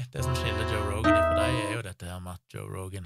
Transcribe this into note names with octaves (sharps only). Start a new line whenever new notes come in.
E2 F#3 C4 E4
D#4 E5
E4 C5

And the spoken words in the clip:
Det som skiller Joe Rogan ifra deg, er jo dette her med at Joe Rogan